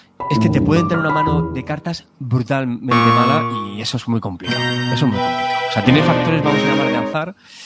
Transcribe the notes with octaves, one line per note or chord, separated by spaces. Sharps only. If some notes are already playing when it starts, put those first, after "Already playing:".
B5
A2
D#2
G2
D6
F6
B5
E2
A#2 C#6
B2 A#5 G6
B4 E5 G5
E2 B2 F3 D4 D#4
G#3 C4 D#4 A#4 C#5